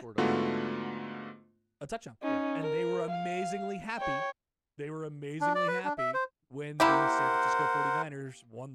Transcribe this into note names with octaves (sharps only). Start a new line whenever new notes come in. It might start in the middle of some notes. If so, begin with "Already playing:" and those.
G#2 D3 A3 B3 F4 F#4
C#4 D#4
A#4
F5
C#5 G5
D4
D5
B4
D4
E5
C5
A#3 E4 G4 A#4 C5 F#5